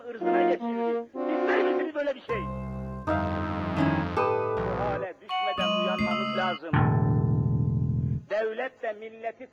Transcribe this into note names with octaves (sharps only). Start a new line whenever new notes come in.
F#3 A#3 D#4 F4
A#3
C4 D4 F4 F#4
C2 C5
G1 F2 G3 D#4 E5 F5
D#3 C#4 E4
A2 G4 A4 B4 D#6
B1 E2
F#5 C#6 F#7
F#3 G#3 D#6 D#7 F#7
C#3 G#3 A3 C7
D#6 E6
E1 A2 D3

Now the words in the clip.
ırzına geçildi. İster misiniz böyle bir şey? Bu hale düşmeden uyanmamız lazım. Devletle milleti